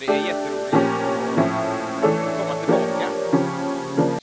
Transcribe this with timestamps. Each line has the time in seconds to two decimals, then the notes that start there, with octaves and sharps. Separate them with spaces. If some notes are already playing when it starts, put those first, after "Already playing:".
0.08 A3 D4 G4
0.72 A#2 F3 C#4 G4
1.37 A2 F3 C#4 E4
2.02 E3 A3 D4 A4 C#5
2.68 F3 A#3 D4 G4 C#5
3.32 C#3 F3 C#4 G4
3.97 C#3 F3 A#3 D4